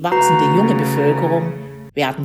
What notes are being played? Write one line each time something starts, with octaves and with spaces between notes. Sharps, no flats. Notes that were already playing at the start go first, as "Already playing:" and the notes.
C#3 A3 F#4 B4 A#5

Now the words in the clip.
wachsende junge Bevölkerung, werden